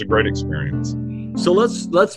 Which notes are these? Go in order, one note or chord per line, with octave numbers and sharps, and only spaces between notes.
E2 B2 G3 D4 G4
B2 A3 D4
F#3 A3 C4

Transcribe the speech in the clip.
a great experience. So let's let's